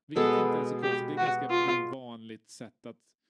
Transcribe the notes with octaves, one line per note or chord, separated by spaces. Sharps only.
B2 G#3 B3 A4
G4
F#4
F4